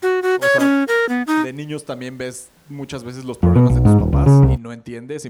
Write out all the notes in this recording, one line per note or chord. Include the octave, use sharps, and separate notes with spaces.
F#4
F#4
C#5
C#4
A#4
B3
D#4
F2
B2
B1
G#2
D#1
C#2
C#3
C2